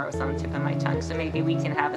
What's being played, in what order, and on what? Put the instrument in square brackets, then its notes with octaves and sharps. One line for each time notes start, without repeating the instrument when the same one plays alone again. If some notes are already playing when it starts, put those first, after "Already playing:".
[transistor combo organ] E2 A4
C#3 E3
E2 A#4
A#4
C#3 E3 A#4
E4
F#4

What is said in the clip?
mm-hmm. it was on the tip of my tongue. So maybe we can have a